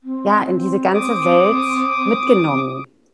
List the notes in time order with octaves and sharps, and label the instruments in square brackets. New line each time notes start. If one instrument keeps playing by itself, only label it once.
[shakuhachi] C4
[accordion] D6 D#6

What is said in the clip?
ja in diese ganze Welt mitgenommen